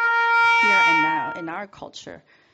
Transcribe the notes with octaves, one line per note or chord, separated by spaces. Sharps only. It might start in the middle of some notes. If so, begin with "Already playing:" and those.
Already playing: A#4